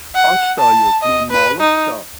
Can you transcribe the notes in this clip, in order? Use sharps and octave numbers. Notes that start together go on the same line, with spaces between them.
F#5
A5
D#5
B4
D#4